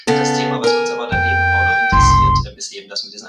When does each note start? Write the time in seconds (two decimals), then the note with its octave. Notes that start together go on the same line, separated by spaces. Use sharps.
0.07 C#3 B3 A4
0.64 A#4 G#5
1.12 F2 G5
1.92 F#1 C2 C6